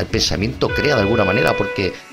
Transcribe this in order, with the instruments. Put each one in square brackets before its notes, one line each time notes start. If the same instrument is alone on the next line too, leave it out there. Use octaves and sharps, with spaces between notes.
[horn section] B4